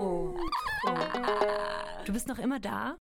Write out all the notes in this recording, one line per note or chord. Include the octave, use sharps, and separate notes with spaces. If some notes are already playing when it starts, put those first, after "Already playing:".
Already playing: B3
B3
D#4
B3
G#3
G#3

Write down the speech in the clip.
Du bist noch immer da?